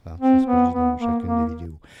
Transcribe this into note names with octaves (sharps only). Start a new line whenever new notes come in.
C4
B3
B3
A#3
A#3